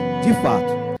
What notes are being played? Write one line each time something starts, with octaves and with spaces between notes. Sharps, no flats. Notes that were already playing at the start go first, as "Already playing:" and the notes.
Already playing: F#2 C#3 E3 B3 B4
A2 E3